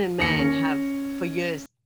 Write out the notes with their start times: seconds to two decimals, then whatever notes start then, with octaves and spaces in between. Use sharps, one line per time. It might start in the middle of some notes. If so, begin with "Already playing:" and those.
0.19 D#2 A#6 C#7
0.39 C#4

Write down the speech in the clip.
and men have for years